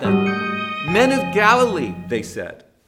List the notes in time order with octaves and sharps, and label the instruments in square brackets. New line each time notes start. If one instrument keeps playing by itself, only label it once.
[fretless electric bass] G#2 [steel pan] G3 F#4 [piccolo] D#5
[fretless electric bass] A3 [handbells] D#6 G6 C#7
[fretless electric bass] F#1 F3 F#3 [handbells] G#5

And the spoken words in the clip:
them. Men of Galilee, they said,